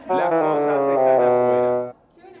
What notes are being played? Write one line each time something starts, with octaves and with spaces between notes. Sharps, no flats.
F#3
F3
E3
D#3
D3
C#3
C3
B2